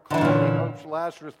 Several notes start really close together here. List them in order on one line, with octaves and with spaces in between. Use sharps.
D3 E3 D4 A#2 C#4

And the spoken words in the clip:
call that he hopes Lazarus